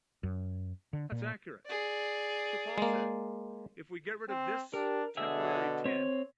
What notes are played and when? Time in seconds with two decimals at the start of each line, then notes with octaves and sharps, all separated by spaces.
0.23 F#2
0.93 D3
1.12 A#2
1.66 G#4 D5
2.78 G#3 A#3
4.29 C4
4.74 D4 G4 A#4
5.17 B2 D3 G#4 E5 E6
5.85 C4 C#5